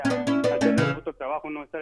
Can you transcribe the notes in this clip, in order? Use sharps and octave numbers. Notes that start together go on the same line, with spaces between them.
C#4
B3 D4
C#4 E4
B3 D4
A3 C#4
C#3 E3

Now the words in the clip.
a, a hacer otro trabajo, no estar